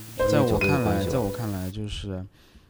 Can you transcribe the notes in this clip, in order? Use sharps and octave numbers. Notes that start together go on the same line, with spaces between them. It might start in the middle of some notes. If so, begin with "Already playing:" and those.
D2 G#2 B4 C5
D#7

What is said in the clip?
就是在我看来，在我看来就是，